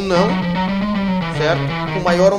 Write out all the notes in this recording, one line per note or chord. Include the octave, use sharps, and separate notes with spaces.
F3
F#3
F3
F#3
G3
G#3
G3
F#3
E3
D3
C#3
E3
D#3
F#3
F3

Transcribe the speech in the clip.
não, certo? Com maior ou